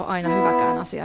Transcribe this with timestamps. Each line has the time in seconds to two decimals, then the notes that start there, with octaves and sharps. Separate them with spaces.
0.24 B3 E4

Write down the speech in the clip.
ole aina hyväkään asia.